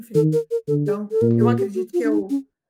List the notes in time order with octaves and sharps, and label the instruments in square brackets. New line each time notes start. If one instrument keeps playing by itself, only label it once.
[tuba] D#3 [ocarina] A4
[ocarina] A#4
A#4
[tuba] D3 [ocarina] A4
[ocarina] G#4
A4
[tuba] A#2 [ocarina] A#4
[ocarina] G#4
G4
F#4
F4
D4
D#4
C#4